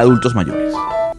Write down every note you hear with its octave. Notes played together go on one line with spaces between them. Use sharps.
E6 F#6
D#4 D5
A5 B5 D6
E5 A5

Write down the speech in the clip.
adultos mayores.